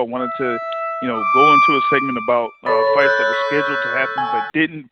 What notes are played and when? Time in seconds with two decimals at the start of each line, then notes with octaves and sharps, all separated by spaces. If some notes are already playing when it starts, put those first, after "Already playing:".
0.19 E5
1.15 D6
2.66 A4 C#5 B5 A6
2.99 E6 F#6 G6
3.33 C#6 B6
4.18 G#5 E6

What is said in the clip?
I wanted to, you know, go into a segment about uh, fights that were scheduled to happen but didn't.